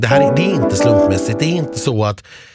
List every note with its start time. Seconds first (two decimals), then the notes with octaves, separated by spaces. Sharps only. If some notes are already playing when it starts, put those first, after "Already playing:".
0.10 G3 C#4
0.19 A3
0.28 G3 B3
0.39 G3 B3
0.51 A3 C#4
0.62 B3 D4 E4
0.79 D4 E4 G4
0.97 C#4 E4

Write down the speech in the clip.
Det, här, det är inte slumpmässigt, det är inte så att